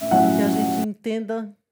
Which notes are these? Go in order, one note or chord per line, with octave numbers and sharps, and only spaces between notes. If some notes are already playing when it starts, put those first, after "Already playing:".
Already playing: A2 C#4 E5
A2 F#3 C#4 F#5